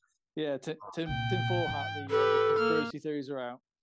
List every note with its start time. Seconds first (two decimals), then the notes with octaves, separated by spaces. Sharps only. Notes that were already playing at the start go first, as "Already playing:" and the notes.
1.08 C2 A#2 G5
1.67 G#2 E3
2.10 G4 A4 B4
2.59 A#3 F6